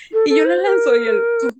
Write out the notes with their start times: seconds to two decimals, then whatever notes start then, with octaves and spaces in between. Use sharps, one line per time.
0.13 A4
0.29 A4
0.45 C5
0.62 C5
0.67 A#4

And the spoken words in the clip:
y yo la lanzo y él,